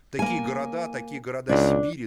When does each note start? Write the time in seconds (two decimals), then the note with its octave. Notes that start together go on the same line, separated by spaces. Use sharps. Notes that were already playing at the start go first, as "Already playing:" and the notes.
0.19 A#3 G#5
1.49 C#2 D4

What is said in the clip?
такие города, такие города Сибири,